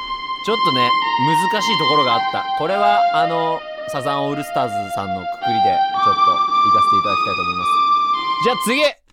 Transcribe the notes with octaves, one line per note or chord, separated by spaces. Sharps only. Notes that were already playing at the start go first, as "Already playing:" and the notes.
Already playing: C6
C6
A#5
C6
G5
F5
D#5
D#5
F5
G5
D6
D6
D#6
D6
C6